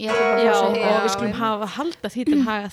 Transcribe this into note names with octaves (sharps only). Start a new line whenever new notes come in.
A#4 B4 C#5 E5 F#5 G#5